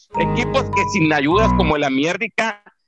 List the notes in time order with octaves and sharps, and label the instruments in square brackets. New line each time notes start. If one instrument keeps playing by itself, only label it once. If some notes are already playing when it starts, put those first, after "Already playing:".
[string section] G1 G2 D#3 G#3 [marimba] A#5
[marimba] B5
[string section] B1 B2 F#3 [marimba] C6
[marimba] B5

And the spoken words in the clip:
Equipos que sin ayudas como el Amiérdica